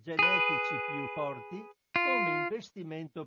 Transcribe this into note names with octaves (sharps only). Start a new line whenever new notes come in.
G#4 B4
F4